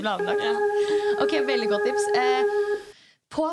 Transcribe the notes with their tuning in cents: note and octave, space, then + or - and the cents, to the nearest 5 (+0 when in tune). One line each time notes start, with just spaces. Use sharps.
G#4 -10